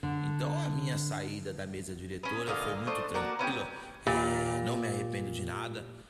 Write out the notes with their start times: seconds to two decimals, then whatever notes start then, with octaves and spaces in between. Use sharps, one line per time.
0.03 D3
2.23 B3 C#4
2.47 A#2 D3 D#5 F5
2.87 A3 D4 C5 D#5
3.14 A#3 D4 F#4 A#4
3.39 B3 C#4 E4 G4
4.07 A#2 G4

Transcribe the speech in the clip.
Então a minha saída da mesa diretora foi muito tranquila, é, não me arrependo de nada,